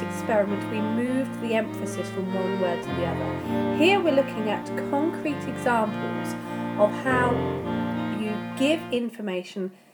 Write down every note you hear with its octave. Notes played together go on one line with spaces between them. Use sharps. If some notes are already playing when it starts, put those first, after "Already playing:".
Already playing: G2 F3
D#4
A2 F3 D#4
D4
A#2 F3 C4
D4
A2 G3 D#4
G4
A#2 G3 A#4
F2 C3 F3 F4
D#4
A#2 G3 D4
A#2 F3 C4
D4
A#2 G3
D4
G2 D3 F3 F4
G4
A#2 F3 F4
D#4
A#2 F3 D4
F2 C3 D#3 G3 C4
D4
A#2 F3 D4
D#4
A#2 F3 F4
F4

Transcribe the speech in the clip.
experiment, we moved the emphasis from one word to the other. Here, we're looking at concrete examples of how you give information